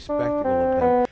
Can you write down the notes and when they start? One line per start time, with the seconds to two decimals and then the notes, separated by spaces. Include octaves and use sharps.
0.09 D4
0.44 C4
0.81 B3